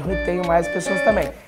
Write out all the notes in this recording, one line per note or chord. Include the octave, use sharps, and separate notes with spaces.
D4 D5
C#5
D5
C#4 D5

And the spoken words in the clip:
Eu retenho mais pessoas também.